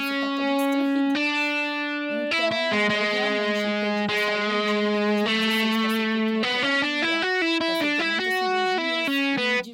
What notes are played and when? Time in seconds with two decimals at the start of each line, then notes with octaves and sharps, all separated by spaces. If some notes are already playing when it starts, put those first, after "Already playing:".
Already playing: C#4
1.15 D4
2.31 E4
2.51 E4
2.71 G#3
2.90 G#3
4.09 G#3
5.26 A3
6.43 B3
6.62 C#4
6.82 D4
7.02 E4
7.22 F#4
7.42 E4
7.61 E4
7.81 D4
8.00 E4
8.20 F#4
8.78 E4
9.08 C#4
9.37 B3